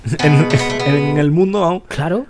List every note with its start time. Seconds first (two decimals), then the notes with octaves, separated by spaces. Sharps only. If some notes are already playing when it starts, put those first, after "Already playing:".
0.19 B2 G#3 B3
0.50 A3
0.59 B3
0.70 A3
0.79 B3